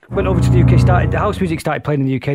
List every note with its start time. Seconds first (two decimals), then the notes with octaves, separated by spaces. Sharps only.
0.11 C#2 F#2 B2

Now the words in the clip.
Went over to the UK. Started house music started playing in the UK.